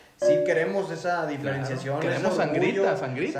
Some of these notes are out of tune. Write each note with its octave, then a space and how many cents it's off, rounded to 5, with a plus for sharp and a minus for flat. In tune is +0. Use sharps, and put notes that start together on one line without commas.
F#4 -35 D5 +0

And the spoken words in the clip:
sí queremos esa diferenciación. Claro, ese queremos sangrita, orgullo, sangrita.